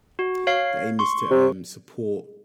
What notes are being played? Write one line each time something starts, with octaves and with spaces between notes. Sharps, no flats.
F#4
C#5 F5 C7
C6 C#6
C3